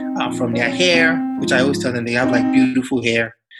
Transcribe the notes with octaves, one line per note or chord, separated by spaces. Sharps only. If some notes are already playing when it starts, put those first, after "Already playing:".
Already playing: C4 D#4
A#2 F3
C#4
C4
C4
G#2 F3
C4 D#4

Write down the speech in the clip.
uh, from their hair, which I always tell them they have like beautiful hair,